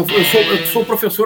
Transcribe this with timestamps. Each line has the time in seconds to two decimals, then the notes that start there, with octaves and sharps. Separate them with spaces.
0.10 D3
0.17 A#3
0.23 D3
0.30 E3